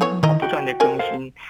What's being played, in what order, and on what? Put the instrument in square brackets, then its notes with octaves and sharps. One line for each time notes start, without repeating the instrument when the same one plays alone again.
[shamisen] E3 B3 C#5
[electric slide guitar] D#3 [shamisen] E4 D#5 A#5
[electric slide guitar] F#4 G5
[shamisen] A#4 D#5 G#5
[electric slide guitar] A4 C5 F5